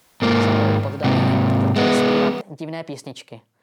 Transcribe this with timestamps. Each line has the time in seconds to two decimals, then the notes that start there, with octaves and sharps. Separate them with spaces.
0.22 G#2 A#3
1.04 G#2 C3
1.76 G#3 B3